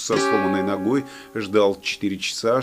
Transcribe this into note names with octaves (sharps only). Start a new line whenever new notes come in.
C#4 G4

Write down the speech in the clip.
со сломанной ногой, ждал 4 часа,